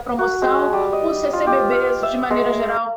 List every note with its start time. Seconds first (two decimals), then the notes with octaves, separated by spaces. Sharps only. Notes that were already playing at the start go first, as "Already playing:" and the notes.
0.19 F#4
0.42 G#3
0.73 G3
0.93 D#5
1.33 F4
1.47 G4
1.72 F5
2.03 E5
2.30 G#3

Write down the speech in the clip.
promoção, os CCBBs, de maneira geral,